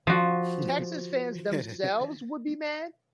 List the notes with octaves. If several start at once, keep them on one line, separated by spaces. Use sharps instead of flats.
F3 F#4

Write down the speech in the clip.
Texas fans themselves would be mad,